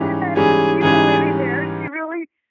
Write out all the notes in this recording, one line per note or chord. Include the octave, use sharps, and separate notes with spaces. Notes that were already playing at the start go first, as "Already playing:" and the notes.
Already playing: G#2 E3 G3 C#4 G4
G#2 E3 G3 C#4 G4 G#4
G#2 E3 G3 C#4 G4 G#4